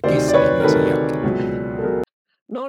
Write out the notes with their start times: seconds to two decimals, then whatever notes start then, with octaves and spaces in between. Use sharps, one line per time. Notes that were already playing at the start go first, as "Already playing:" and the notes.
0.04 D2 C3 D#3 C5 D5
0.28 D5
0.33 B4 C#5
0.60 A#4
0.63 D2 C3 D#3 A4 B4
1.23 C#2 B2 F#3
1.79 A4
1.83 B2 F#3 G#4 A#4